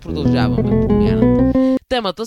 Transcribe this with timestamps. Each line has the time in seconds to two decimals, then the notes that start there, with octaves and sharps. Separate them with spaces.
0.09 E2
0.25 B2 B3
0.42 F1
0.57 B2 A3
0.64 G#3
0.71 F1 A3
0.89 B1 G#3
1.06 B2 A3
1.22 B1 B3
1.38 B1 C4
1.55 C4